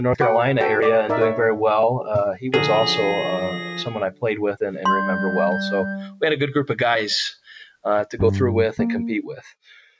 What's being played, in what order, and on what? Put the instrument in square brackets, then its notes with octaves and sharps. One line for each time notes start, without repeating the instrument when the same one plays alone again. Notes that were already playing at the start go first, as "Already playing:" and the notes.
[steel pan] F#4 B4 F#5 D6
F#4 A4 G5 A5
D5 D6
D#4 A#4 D5 E5
C#5 E5
[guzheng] D3 F#3 C#4 [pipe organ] F3 A#6 [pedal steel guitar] G#4 [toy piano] A4
[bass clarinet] G3 [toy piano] C6 [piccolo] G6
[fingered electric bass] G2
A#3